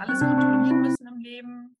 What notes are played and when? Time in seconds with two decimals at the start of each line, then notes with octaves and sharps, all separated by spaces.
0.09 C4
0.21 C3 D4
0.38 C4
0.54 C4
0.71 E4